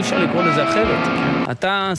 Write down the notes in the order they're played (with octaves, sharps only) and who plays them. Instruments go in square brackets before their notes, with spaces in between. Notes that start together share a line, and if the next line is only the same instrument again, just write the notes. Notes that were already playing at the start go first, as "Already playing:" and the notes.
Already playing: [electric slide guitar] A#2 G#3 C4
C#4
E4
E2 C#3 F3 A#3